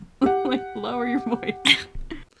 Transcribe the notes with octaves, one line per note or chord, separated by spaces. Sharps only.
G4 F#5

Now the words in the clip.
like lower your voice.